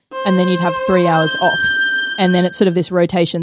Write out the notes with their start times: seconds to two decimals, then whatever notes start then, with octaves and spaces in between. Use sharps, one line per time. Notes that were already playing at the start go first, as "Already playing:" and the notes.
0.13 C5
1.16 G6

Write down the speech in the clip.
and then you'd have three hours off. And then it's sort of this rotation.